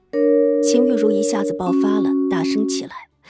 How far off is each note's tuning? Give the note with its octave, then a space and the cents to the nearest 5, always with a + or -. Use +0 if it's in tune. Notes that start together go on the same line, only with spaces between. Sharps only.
D4 +0 A#4 +0 C#5 +0
C#4 +0 F#4 +0